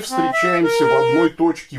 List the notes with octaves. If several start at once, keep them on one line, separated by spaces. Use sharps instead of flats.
C4
E5
A#4